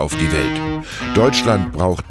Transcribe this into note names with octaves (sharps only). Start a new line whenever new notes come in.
D#3
B2